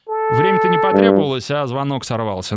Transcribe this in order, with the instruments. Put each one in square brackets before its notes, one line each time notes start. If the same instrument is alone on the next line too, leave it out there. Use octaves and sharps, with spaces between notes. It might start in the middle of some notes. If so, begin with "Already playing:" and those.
[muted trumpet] A4
[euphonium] G2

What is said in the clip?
Время-то не потребовалось, а звонок сорвался.